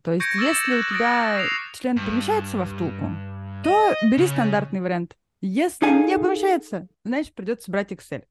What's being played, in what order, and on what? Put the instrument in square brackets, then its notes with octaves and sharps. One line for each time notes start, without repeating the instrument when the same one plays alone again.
[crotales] C#6 G6 G#6 A#6 C#7 D7
D6 E6 F6 A6 E7 F#7
F#6
D#6 F6 F#6 A6 A#6 D7
C#6 D#6 C7 D7 F7
[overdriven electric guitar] G2
D#5
C#3
[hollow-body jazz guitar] D#4 G#4 A4 F5 G#5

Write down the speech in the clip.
То есть, если у тебя член помещается во втулку, то бери стандартный вариант. Если не помещается, значит, придется брать Excel.